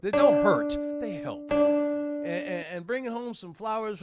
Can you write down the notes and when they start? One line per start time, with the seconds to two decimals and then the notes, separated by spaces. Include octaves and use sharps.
0.13 D4
1.51 D4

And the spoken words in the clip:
They don't hurt. They help. And, and, and bringing home some flowers.